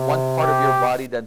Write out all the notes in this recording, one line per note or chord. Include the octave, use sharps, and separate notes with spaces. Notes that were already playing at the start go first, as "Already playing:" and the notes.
Already playing: C3
G4